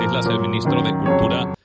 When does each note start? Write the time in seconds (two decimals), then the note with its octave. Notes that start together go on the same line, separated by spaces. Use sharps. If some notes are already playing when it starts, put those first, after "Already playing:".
Already playing: A#2 F3 A#4
0.24 A#2 F#3
0.65 F#2 D#3 F#3
1.06 F2 C#3 F#3 C#5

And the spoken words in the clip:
islas el ministro de Cultura,